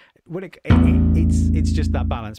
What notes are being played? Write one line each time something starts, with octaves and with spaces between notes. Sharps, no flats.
A1 E2 B3